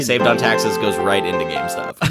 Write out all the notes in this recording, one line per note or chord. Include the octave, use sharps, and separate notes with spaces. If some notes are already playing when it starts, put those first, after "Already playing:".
F3 A3 C4 C5
G4
A4
C5
A4
G4
G4
A4
C5
F5